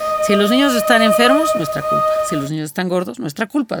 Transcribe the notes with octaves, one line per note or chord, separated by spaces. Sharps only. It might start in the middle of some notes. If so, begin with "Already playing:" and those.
Already playing: D#5
D#5
D#5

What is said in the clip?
Si los niños están enfermos, nuestra culpa. Si los niños están gordos, nuestra culpa.